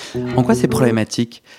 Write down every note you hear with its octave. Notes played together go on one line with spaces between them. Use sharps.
B2
B2
B2
A3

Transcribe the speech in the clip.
En quoi c'est problématique?